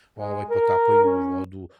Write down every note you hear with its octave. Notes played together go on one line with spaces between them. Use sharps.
G#3
A#4
C#4